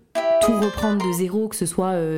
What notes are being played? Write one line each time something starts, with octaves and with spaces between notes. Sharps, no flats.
E4 G4 E5
E4 G#4 D#5
C5 D5
B4 D5
A#4 C6